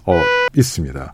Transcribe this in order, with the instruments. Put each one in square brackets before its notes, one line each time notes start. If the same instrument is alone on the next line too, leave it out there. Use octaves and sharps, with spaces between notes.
[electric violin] B4